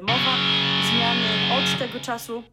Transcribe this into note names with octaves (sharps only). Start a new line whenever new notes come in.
C#3 F#3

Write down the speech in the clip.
mowa, zmian od tego czasu